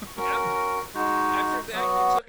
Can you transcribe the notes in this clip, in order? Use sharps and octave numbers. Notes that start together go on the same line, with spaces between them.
C#4 F#4 A#4
G#3 D#4 F#4
F#3 B3 F#4